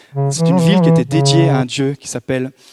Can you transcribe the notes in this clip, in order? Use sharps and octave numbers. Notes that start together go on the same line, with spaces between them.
C#3
E3
F#3
E3
F#3
E3
C#3